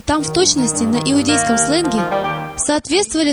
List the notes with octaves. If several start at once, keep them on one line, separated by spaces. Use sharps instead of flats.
D#3
G2
D#3
G2
D#3
G2
D#3 A#3
D#2
D#3
D#2 F3
D#3 F3
G3
D#2 G4
D#3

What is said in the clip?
там в точности на иудейском сленге соответствовали